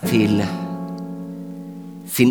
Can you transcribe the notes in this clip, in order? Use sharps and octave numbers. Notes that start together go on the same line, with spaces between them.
F3 F#3 A3 A#3 C#4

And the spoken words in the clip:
till sin